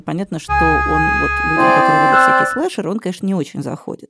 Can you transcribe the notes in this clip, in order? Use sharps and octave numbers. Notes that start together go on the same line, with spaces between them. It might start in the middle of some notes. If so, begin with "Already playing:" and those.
C#2 G#4 G#5
C4 E4 C5 D5
E6 F#6 A6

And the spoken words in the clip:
Понятно, что он вот людям, которые любят всякие слэшеры, он, конечно, не очень заходит.